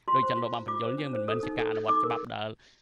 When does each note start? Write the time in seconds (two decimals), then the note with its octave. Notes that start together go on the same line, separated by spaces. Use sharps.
0.08 F4 C6
0.23 C5
0.37 F4
0.53 F4
0.67 F4 D6
0.83 C5
0.98 D4
1.13 C5
1.28 A4 D#6
1.43 D#4
1.58 A4
1.73 A4
1.89 D#4 D6
2.04 A#4